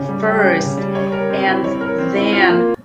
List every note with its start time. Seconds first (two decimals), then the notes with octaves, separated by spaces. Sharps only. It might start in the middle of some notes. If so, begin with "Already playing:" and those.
Already playing: C#3 C#4 G4
0.09 G3
0.26 G4
0.43 C#4
0.60 C#3
0.77 G3
0.95 C#5
1.12 A#4
1.30 C4
1.47 E4
1.64 C#5
1.81 A#4
1.98 C4
2.16 E4
2.33 F4
2.50 A#3